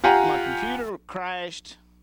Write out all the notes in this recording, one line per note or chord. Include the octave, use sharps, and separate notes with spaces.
F4 G4 F#5 G#5 A#5